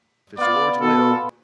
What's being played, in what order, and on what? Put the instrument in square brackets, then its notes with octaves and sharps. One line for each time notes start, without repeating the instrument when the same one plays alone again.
[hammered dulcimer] B3 F4 [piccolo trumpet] D5 [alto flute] B5
[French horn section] B2 [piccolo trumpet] A4